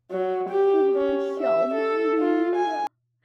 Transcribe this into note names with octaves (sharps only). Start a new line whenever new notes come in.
F#3
G4
C#4
E5
A4
F4
G#5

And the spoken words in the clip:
：“我的小毛驴呀，